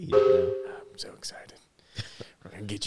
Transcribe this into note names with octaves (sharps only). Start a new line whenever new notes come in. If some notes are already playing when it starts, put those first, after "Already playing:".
G4 G#4 C5